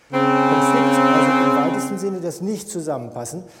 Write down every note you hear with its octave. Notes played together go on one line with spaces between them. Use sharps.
C#3 C4